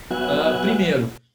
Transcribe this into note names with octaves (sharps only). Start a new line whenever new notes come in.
F#3 B3 F#4 E5 G#5 F#6